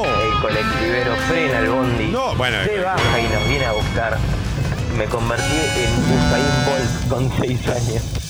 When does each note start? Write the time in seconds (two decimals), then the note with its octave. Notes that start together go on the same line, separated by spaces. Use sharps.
0.05 G#4
0.50 A3
0.72 C4
2.97 A#2 C#6
5.37 C#4 F#5
5.97 D3 E3 G#3 B3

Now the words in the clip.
El colectivero frena el bondi, bueno, el se baja y nos viene a buscar. Me convertí en Usain Bolt con 6 años.